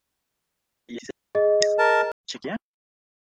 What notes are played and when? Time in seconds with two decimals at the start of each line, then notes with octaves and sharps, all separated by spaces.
1.35 G#4 D#5
1.79 A#4 A5